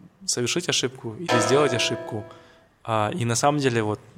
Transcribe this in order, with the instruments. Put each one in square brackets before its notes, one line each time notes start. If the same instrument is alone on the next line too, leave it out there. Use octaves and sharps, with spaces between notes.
[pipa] F3 B3 D#4 E4